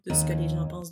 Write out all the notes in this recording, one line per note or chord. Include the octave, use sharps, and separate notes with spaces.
D#2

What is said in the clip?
de ce que les gens pensent